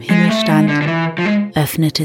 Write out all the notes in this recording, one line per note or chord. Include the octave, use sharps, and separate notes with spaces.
G#3
A3
G#3
D3
D3
E3
F3
G#3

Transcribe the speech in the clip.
Himmel stand, öffnete